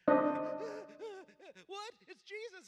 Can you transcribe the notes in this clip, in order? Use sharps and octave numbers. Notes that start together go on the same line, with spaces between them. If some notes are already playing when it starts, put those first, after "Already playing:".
D4 C5 D#5